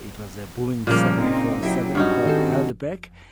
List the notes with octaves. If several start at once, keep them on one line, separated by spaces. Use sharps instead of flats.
A#2 C#3 F3 G3 A#3
C4 D#4
F#3 E4 G4
G2 C#4 D#4 F#4
D#3 C4 A4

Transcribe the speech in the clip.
It was a Boeing 747 called the Helderberg,